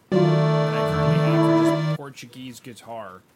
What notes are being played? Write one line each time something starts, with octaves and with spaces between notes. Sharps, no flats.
D#3 F#3 A3 F4 D5
E4